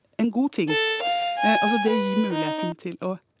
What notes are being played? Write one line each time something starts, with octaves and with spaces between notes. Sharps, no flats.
A4
F5
G#5
B4
D#4